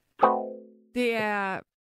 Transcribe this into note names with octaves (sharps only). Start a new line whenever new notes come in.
A3 C4 F#4 B4 D#5